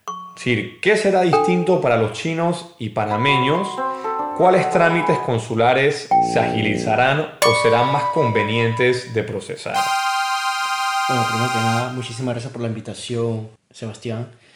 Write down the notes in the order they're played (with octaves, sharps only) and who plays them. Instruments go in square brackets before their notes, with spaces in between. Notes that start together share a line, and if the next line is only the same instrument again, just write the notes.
[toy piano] C#6
D4 A4 G5
[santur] B5
F#4
C#5
C6
C4
A4
D4
D#5
F#5
G#3
B5
G#5
[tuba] A#1 [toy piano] G5
[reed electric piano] D5 [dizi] B5 [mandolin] C#6
[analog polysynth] G5 C6 D#6 F6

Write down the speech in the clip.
Es decir, ¿qué será distinto para los chinos y panameños ¿Cuáles trámites consulares se agilizarán o serán más convenientes de procesar? Bueno, primero que nada, muchísimas gracias por la invitación, Sebastián.